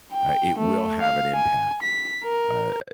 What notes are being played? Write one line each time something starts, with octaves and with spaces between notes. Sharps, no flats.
G5
A3
F5
G#5
B6
A#4